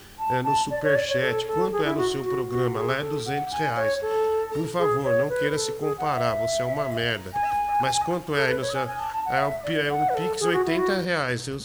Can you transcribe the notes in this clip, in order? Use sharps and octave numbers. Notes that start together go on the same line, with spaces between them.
A5
A5
D5
C#5
D5
C#5
A4
A4
G#4
E4
F#4
F#4
F#4
G#4
A4
F#5
G#5
C#5
A4
G#4
C#5
B4
A4
G#4
F#5
E5
G#5
A4
B4
C#5
G#5
G#5
A5
A5
F#5
E5
D5
F#5
B4
A4
G#4
F#4
E4
F#4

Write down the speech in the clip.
uh, no Superchat. Quanto é no seu programa? Lá é 200 reais. Por favor, não queira se comparar, você é uma merda. Mas quanto é aí no seu. É o, é o Pix 80 reais.